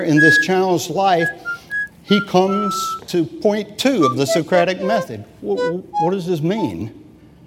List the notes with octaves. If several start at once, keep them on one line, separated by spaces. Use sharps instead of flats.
G#6
G#6
F6
G#6
F6
E6
D6
E5
D5
D5
C5
B4
G#5
A5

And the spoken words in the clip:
in this child's life, he comes to point two of the Socratic method. What does this mean?